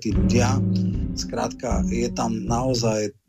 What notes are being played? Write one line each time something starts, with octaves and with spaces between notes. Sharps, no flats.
G#2 F#3
C4
F#3
B2